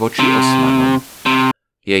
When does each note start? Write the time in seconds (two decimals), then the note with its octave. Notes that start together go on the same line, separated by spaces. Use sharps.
0.19 C3
1.26 C3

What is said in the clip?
voči Osmanom. Je